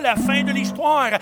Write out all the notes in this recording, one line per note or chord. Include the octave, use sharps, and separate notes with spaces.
G3 A3 B3 D4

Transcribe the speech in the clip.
la fin de l'histoire.